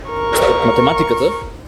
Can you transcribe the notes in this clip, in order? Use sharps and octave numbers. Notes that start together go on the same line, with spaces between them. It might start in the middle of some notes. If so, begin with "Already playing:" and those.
A#4 C#6